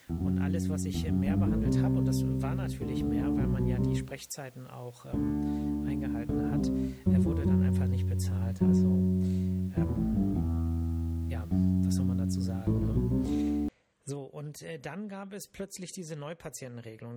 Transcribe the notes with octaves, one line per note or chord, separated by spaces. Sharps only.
E2
F#2
E2
F#2
G1 G2
G2
A1 A2
C2 C3
D2 D3
D2 D3
D2 D3
B1 B2
B1 B2
C2 C3
D2 D3
D2 D3
D3
C2 C3
F#2 F#3
F#3
E2 E3
F#2 F#3
F#2 F#3
E2 E3
B2
A1 A2
G1 G2
E2
F#2
A1 A2
A1 A2
B1 B2
C2 C3
D2 D3